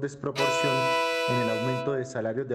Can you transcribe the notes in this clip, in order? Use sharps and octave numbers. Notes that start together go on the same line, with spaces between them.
E4 B4